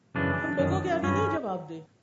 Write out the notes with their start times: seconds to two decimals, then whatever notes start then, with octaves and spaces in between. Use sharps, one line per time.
0.15 F#2 C#3 E3 D4
0.59 F#2 D#3
1.03 G2 E3 C#4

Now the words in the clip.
ہم لوگوں کے آگے نہیں جواب دے۔